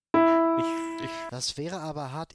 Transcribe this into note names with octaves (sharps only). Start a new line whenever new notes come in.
E4